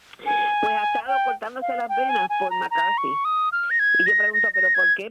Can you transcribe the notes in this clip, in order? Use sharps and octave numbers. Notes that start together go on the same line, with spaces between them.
G#5
G5
F5
G5
G#5
G#5
A#5
A#5
C#6
D#6
F6
A#6
G#6
A#6
A#6
A#6
G#6